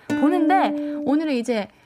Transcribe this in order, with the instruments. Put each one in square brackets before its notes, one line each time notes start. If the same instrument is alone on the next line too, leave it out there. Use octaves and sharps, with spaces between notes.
[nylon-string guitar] D4